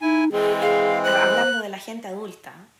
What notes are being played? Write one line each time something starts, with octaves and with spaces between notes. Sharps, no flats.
D#4 E4 G#5
E3 G#3 C4 G#4
G#4 F5
C5 F#6